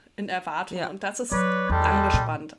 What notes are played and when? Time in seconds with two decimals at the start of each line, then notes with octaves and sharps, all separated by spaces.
1.32 F#3 B4 C#5 D5
1.69 E2 G3 G#3 A4
2.14 A#2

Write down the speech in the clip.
in Erwartung ja. und das ist ja. angespannt.